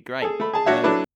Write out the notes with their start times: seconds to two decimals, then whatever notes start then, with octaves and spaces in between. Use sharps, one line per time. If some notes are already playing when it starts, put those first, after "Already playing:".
0.22 G#4 A4
0.40 A3 B5
0.53 G#4 A5
0.66 D4 F#4 C#5 E5
0.83 F#3 A3 D4 E4 B4